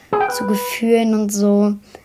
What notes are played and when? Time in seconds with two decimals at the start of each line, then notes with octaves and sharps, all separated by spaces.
0.13 G#4
0.21 G5
0.28 B4